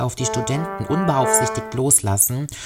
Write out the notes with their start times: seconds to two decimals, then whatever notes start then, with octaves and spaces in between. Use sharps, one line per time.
0.18 A3
0.52 G3
0.87 G3
1.19 A3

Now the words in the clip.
auf die Studenten unbeaufsichtigt loslassen